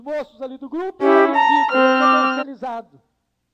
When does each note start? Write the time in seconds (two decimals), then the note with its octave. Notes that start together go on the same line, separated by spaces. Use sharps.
1.01 C#4 E4 G4
1.34 A5 A#5
1.71 C4 C5 F6
2.02 D6